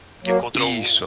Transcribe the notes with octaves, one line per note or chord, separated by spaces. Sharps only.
F#3 A#3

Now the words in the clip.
Porque contra Isso.